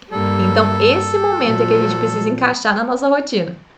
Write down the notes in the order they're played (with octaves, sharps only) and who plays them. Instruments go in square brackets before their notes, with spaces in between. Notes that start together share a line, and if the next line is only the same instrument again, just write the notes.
[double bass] G2 A#3 [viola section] G3 [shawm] A4
[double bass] A#2 [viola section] F3 F#3